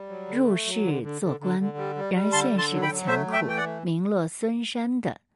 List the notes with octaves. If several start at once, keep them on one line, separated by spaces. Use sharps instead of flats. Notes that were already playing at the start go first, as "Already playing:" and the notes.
Already playing: G3
F#3
D3
A3
F#3
D3
D3
D3
D3
D3
G3
G3
G3
D3 A5 C6
D3
A5 C6
F#3
G5 B5
F#3
A3 C5 E5
A3
E5 G5
E3 G5
D5 F#5
A3